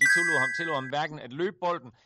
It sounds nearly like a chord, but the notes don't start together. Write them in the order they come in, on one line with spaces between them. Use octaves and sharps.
B6 G6 G#6